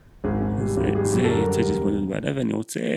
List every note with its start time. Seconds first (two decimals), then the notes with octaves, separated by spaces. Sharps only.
0.24 G#1 G#4
0.41 G#1
0.60 G3
0.77 G#1
0.95 G3 G#4
1.13 F#2
1.24 A4
1.30 D3 A#4
1.48 G3
1.65 E1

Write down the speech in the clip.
זה, זה צד שזמנות בעלה ואני רוצה